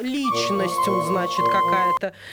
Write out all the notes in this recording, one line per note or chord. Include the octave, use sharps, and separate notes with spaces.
D6
A#2 C#6
C#6
F3 C#6
C#6
C6
A#2 C#6
F3
A#2 C6
F3